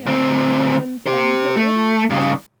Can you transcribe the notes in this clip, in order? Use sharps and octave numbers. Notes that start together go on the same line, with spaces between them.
D2 C4
G4 C5
A3
G2 C#3